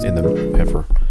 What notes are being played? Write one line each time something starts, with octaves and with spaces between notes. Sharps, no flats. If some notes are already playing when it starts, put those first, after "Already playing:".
Already playing: A#2 D#5
D3 F3 G#3 B4